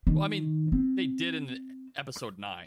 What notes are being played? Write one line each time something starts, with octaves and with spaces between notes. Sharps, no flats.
D#3
C4